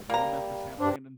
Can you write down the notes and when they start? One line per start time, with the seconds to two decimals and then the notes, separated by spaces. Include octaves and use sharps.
0.10 G3 A#3 A#5
0.80 G2 C4 D4